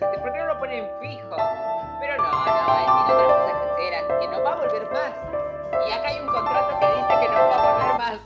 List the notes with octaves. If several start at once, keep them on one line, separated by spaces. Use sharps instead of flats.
D5 G5
E5 A5
D6
C6
E5 A5
G5 C6
A5 D6
C5 E5
C5
D5
C5 E5
C5
D5
C5 E5
D5
C5 E5
D6
C6
A5
D5 G5
D5 G5
E5 A5
C5 E5
A5
D5 G5
C6